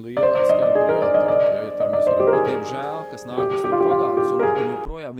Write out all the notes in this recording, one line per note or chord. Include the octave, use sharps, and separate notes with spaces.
D5
C5
D5
D#5
D5
G#4
A#4
D5
D#5
D5
D#5
D5
C5
G4
A#4
G#4
G4
G4
F4
G4
F4
G4
A#4
G#4